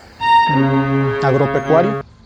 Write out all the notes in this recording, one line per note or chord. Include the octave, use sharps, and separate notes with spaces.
A#5
C#3
C#3